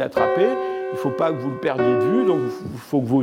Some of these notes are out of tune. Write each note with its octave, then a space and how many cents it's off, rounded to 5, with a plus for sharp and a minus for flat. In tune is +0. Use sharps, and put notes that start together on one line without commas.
F#4 +40 C5 +0
D4 +30 F#4 +0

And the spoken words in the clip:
attraper, il ne faut pas que vous le perdiez de vue, donc il faut que vos